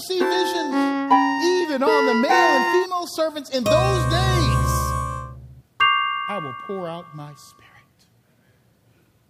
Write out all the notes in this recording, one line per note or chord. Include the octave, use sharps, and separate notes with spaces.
E4 F#4 C5 A5
C#4
C#4 G5 A#5 B5
A4 B5 F6
F4 B4 F#5 G5 A#5
C#2 B2 C5 D5 D#5 C#6
C#6 D6 G6 C7 F7